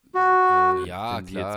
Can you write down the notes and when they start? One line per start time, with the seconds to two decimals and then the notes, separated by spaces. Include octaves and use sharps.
0.15 F#4